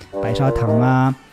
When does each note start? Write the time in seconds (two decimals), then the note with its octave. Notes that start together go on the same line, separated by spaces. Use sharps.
0.13 G2
0.44 A#2
0.66 C3 D#3